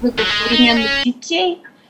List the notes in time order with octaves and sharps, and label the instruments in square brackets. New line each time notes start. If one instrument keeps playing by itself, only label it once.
[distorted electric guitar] F#3
G#3
D#4
C#4